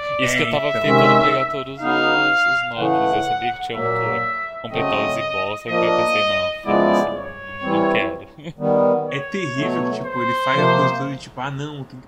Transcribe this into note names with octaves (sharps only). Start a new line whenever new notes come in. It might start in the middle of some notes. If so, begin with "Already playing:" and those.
Already playing: D5
E5
C3 D#3 G#3 C#4
F#3 B3 D#4 F5
C#3 E3 A3 F#5
A#2 F#3 A#3 E5
C#3 F#3 A3 C4 D#5
F3 A#3 D4 D#5
C#3 F3 G#3 B3 E4 D5
C#5
E3 G3 C4
D#3 G3 B3
C#5
B2 F#3 A3
C5
C3 F3 A#3